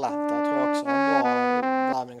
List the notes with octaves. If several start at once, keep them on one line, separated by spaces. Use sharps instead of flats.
D4
C#4
B3
C4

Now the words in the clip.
Latta tror jag också är en bra värvning